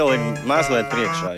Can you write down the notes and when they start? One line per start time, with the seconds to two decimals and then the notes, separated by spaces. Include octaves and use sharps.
0.07 D3
0.36 G#5
0.55 C#3
0.91 D#3
1.04 E3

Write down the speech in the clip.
vēl ir mazliet priekšā.